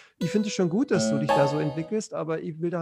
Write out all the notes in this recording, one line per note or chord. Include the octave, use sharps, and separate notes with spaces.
B4
A2
B3 D#4 C#5 D#5 G#5 A5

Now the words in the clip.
ich finde es schon gut, dass du dich da so entwickelst, aber ich will da